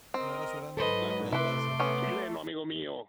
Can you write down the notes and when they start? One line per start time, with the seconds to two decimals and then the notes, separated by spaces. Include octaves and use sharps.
0.14 C4 A#4 D#5
0.77 G#2 F#3 A4 B4 C5 D#5
1.32 C3 A3 E4 B4 C6 D6
1.80 B3 C#4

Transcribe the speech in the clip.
Un abrazo grande Hola, a la distancia. chileno, amigo mío.